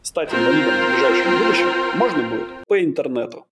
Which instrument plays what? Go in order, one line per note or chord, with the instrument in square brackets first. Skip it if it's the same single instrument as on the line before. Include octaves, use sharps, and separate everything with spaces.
[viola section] C4 F4 A#4 C5 G5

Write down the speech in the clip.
Стать инвалидом в ближайшем будущем можно будет по интернету.